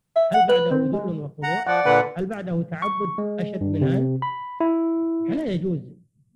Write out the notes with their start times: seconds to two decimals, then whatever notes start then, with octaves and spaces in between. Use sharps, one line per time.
0.16 E5
0.34 F#5
0.49 B4
0.71 C4
0.93 G#3
1.43 F#5 A#5
1.67 F3 D5 F#5
1.86 A#2 D3 B4 F#5
2.82 C#6
3.18 G#3
3.61 G2
3.81 C3
4.22 B5
4.60 E4